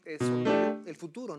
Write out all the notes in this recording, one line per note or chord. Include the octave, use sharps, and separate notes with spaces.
B2
A3 D4 G4